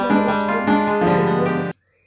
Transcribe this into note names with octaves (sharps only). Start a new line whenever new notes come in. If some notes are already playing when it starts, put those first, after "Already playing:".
Already playing: G3
G#3 D4
G3
F4
G#3 D4
G#3
F3
D3 G3
B3
G4